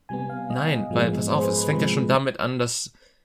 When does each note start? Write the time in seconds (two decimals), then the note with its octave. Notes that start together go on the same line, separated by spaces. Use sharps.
0.09 C3 G3 B3 G#5
0.30 F5
0.50 D#5
0.90 G#2 F3 G#3 B3
1.30 C5
1.38 G#4
1.44 B4
1.58 B4
1.70 C3 F3 G#3